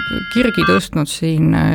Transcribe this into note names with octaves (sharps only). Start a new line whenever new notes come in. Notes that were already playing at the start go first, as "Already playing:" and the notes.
Already playing: F6 G#6 C7 F7
D6 G6